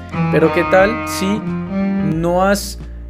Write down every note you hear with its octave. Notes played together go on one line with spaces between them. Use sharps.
E3
D#3
F3
G3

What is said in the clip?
Pero qué tal si no has